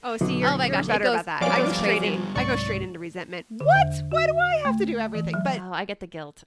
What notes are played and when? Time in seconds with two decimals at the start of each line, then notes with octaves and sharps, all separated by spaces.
0.21 B1 D3
1.41 F3 G3 B3 C#5 D5 F5 G#5 D6
2.36 C2 G#2 F#3 D5 C#6
3.60 D3
3.76 E2
4.12 F#4
4.65 A3
5.15 E3
5.34 F#3